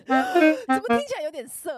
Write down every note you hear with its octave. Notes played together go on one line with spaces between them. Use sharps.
C4
F4
D#4
C4
A#3